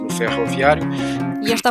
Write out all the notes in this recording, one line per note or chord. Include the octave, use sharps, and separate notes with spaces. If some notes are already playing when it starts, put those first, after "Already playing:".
Already playing: C4 D#4
F3
C#2 C#4 F4
C3 F3
D#2
C#3 F3
C2 C#4 F4
C3 F3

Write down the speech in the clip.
no ferroviário. E esta